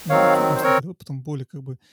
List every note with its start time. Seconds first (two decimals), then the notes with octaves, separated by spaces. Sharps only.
0.10 D#3 F#3 C4 C#5 F5
0.56 C5
0.63 C4 A#4 C#5